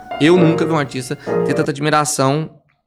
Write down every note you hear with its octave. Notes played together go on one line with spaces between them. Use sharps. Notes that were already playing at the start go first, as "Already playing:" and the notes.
Already playing: F#5
F5
A#2 F3 A#3 D4 F#4
A#2 F3 A#3 F4 G#4 D#5
D5